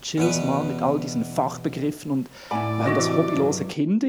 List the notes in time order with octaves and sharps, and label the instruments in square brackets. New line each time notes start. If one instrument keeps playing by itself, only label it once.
[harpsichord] E2 B2 B4
[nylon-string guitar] A2 F#5 G#5 [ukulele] E4 B5 [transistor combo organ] D5
[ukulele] E4 F#4 D#5
[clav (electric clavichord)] C3 E3
[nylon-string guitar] G2 F#3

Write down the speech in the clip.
Chills mal mit all diesen Fachbegriffen und waren das hobbylose Kinder.